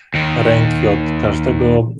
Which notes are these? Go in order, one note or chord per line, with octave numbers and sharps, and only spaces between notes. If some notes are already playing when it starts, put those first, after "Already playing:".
D#2 D#3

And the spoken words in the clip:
ręki, od każdego